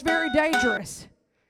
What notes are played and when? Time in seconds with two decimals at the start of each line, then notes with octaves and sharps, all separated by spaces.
0.08 F#5
0.53 F#5